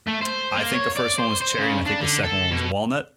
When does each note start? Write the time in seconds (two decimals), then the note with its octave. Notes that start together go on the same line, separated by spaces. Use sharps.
0.07 A3
0.21 C5
0.55 A#3
0.72 C#5
0.96 D5
1.18 C5
1.41 C5
1.58 C#3
1.86 D4
2.00 D3
2.23 A4
2.51 B2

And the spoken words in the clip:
I think the first one was cherry and I think the second one was walnut,